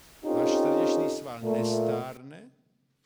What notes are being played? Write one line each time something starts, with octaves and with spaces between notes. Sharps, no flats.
C4 C#4 D#4 F4 G4 A4
A#2 A3